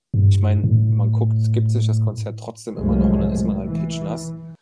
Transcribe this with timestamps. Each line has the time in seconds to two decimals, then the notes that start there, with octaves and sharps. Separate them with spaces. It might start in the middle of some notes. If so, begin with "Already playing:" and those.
0.14 G2
0.64 A2
2.74 C2 F#2 A2 F3 G#3 A3
3.64 E3